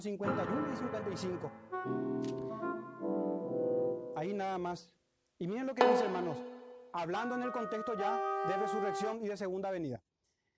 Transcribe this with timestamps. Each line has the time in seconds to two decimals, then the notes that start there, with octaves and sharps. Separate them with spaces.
0.24 F#1 A2 E3 C4 E6
1.72 F#4
1.85 D#1 C3
2.31 E2
2.50 A3
2.62 A1 F4
3.01 F#3 G3 A3 B3 D4 E4
3.42 A#1 C3 D#3 F3 B4
5.81 B3
7.13 F#4
7.43 D#5
7.99 G4